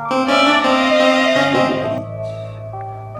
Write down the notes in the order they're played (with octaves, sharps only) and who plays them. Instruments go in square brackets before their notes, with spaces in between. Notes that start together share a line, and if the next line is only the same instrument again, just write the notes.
[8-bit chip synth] C4
[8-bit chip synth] C#4 [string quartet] D5 E5
[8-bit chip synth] D4
[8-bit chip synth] C4 [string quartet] D#5 F5
[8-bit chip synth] C4
C#4
C4